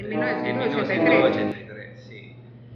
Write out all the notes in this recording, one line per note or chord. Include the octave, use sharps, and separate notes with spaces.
B1 B2 D#3 D#4
G#1 G#2 D#3 E3 E4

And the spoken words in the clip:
En 1983. En 1983, sí.